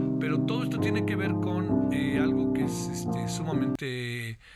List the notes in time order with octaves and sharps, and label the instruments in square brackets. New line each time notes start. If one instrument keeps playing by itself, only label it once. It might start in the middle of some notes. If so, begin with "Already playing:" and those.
Already playing: [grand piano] C3 D#3 G3
C3 D#3 G3
G#2 F3 G#3
G#2 F3 G#3
C2 C3 G3 D4
C2 C3 G3 D4
A#2 F3 A#3
A#2 F3 A#3
C3 G3 D4 G4